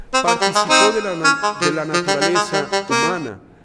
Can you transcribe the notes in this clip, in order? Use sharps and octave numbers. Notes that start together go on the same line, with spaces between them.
C4
A#3
G3
G#3
C4 D#4
C#4
G#3
F3
F3
G3
G3
G#3
G3
G3
A#3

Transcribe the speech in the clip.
participó de la, de la naturaleza humana,